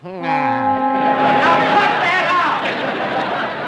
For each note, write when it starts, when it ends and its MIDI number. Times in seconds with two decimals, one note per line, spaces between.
0.21 1.83 60
0.21 2.25 80